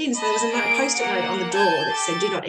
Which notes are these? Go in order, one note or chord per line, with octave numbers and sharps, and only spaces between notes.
D#5 A5 B5
A#3 G#4 D7
A#3 F#5
G#5 A5 G6 G#6
G4 A4 A6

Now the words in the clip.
in. So there was a post-it note on the door that said, "Do not